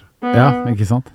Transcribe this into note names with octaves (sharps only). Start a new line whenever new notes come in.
B3